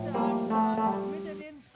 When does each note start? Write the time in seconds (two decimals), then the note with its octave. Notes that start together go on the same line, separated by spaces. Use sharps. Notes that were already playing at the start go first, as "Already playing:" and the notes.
Already playing: A2 F3
0.14 G3 A#3
0.50 A3
0.77 A3
0.87 G3